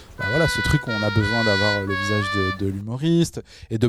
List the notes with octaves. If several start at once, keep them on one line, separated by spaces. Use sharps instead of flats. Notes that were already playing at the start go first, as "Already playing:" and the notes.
B4
A#4
B4
C#5
D5